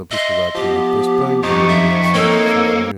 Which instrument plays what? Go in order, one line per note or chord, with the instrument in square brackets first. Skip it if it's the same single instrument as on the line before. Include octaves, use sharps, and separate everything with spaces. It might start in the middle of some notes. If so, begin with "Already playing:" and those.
[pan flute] D#5 [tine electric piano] E5 C6
[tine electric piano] F3 [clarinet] B3 [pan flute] G4
[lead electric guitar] F2 [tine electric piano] D#4 [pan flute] G4 [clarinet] C#6
[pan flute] E5
[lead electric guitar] A#3 [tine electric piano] C4 D#4 [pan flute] A4 [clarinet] C#5